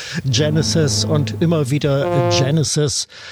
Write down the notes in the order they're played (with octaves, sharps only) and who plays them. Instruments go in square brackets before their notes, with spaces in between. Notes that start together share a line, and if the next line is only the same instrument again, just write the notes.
[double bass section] E2 G#2 A3
[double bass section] A1 [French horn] F3